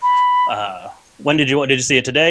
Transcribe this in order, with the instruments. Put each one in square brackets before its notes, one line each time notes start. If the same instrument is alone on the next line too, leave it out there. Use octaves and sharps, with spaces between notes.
[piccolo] B5